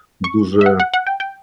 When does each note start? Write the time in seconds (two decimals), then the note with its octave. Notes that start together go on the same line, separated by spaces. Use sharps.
0.24 C#6
0.61 E5
0.66 F#5
0.80 F#5
0.94 F#5
1.07 G5
1.20 G5